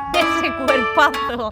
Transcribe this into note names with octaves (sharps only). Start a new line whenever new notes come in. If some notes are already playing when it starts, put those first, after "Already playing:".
Already playing: C#4
D#5
E4 D5
A4 D5
C#4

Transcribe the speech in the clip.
en ese cuerpazo.